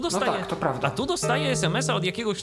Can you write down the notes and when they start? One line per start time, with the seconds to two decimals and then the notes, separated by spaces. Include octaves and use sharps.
0.18 G4
1.22 D#3 G4 A4 D#5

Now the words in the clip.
dostaję, tak, to prawda. A tu dostaję SMS-a od jakiegoś